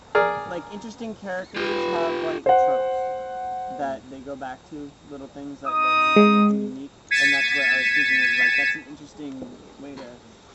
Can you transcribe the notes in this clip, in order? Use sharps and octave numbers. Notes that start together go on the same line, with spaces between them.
G#4 A#4 D5 F6
F4 G4 B4
C5 F#5
D#4 D#6
G#3
G#6 A6 B6 C#7 D#7 E7